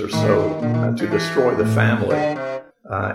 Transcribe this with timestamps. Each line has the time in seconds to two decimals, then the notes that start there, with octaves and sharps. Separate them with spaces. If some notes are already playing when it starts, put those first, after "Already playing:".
0.13 A2 D#3
0.22 E3
0.32 D#3
0.62 A#2 D3
0.74 D#3
1.00 F3
1.11 E3
1.62 A2
2.10 D3
2.36 C3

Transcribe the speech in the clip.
or so uh, to destroy the family uh,